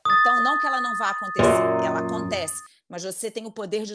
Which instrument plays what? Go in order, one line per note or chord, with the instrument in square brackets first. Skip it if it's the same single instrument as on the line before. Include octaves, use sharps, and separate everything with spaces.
[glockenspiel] D#6 A6
[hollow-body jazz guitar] F#2 A#2